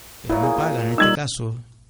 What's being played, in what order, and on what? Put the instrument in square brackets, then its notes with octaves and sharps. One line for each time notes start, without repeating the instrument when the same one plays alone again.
[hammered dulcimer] A#2 F#3 [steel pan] E4
[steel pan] G#4
[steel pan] G3 D#4 [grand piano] E6 G#6 F#7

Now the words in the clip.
pero no pagan en este caso